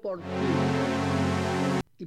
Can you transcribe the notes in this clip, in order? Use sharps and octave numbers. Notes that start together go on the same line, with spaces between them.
F#2 C#3 F#3 A3 C4